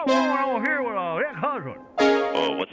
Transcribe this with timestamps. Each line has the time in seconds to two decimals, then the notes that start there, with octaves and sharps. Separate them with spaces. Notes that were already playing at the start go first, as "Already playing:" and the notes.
0.06 C4 C5 G#5
1.98 C#4 G#4 A#4 C#5 D#5 F5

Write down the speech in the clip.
a woman on here with a ex-husband. Oh, what's